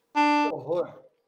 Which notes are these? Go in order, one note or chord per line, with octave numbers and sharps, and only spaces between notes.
D4